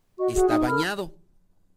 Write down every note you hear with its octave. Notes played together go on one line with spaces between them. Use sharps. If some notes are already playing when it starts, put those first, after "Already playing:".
F#4 D#5 C#6
F#4 G#4
D#4 D#6
A4 A#4 B5 F6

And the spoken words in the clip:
está bañado,